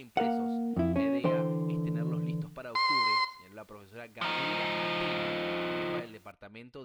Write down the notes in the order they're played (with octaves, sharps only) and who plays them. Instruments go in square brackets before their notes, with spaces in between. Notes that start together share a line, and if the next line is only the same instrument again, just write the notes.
[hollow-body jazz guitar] A#3 A#4 F5 F#5
F2 E4
C#4
D3 E3 C5 G5 C6
[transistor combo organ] C6
[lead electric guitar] F3 D#4